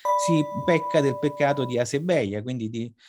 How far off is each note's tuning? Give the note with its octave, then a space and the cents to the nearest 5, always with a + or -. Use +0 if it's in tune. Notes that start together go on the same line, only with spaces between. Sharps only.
D5 +0 B5 +0